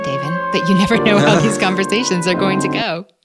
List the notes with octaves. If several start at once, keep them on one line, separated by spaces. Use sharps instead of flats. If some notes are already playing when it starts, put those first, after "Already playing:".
Already playing: F3 A3 C#4 C#5
C5
D3 G3 A#3 D4 F4 D5
C#5
C5
B4
D3 F#3 A3 C4 D#4 C5